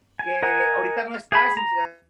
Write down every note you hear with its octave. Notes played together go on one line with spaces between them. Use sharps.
G#5
A#4 D#5 F#5 G#5
G#4 B5
A#5